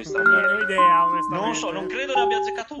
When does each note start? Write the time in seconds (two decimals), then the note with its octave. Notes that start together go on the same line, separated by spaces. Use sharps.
0.09 G4
0.18 F#6
0.26 F6
0.44 C#5 F6
0.61 F#6
0.78 D#4 C6
1.13 D#4
1.47 D#4
1.81 F#4
2.15 G4 G#5